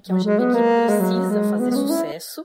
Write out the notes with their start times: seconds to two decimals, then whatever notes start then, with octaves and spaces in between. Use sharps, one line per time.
0.09 F#3
0.24 G#3
0.39 B3
0.54 A#3
0.89 G#3
1.00 F#3
1.30 G#3
1.60 B3
1.71 B3
1.75 C#4
1.90 E4